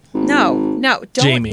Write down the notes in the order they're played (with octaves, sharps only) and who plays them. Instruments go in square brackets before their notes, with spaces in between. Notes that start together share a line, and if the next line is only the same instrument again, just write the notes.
[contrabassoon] G#1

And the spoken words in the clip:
no, no, don't Jamie.